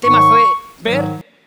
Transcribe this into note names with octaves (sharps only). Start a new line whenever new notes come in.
G#2 D#3 F#3 C#6
G#2 D#3 F#3